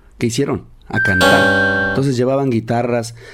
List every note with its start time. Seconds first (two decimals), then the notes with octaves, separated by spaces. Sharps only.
0.96 G6
1.21 G2 C#4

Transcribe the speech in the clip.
¿qué hicieron? A cantar. Entonces llevaban guitarras